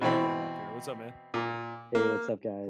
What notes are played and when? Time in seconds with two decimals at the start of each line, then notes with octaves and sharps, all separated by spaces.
0.01 B2 E3 C4 B5
1.34 A#2
1.95 A#3